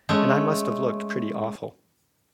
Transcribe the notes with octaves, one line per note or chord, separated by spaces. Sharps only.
G#3 A3 C#4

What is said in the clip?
and I must have looked pretty awful.